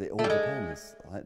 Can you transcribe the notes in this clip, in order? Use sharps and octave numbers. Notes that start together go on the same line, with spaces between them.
A3
G3
G#3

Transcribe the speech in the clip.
It all depends. Right?